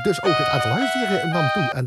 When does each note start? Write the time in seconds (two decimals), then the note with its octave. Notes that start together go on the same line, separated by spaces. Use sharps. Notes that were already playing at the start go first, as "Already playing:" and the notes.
Already playing: F5
0.24 D#5 F#5
0.79 E5
1.33 D#5 G5